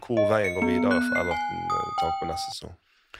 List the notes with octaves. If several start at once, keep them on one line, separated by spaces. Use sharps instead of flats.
D#5
C#7
B3
F#6
C7
G#5
D#6
G5